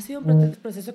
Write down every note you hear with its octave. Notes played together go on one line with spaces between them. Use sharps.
D#3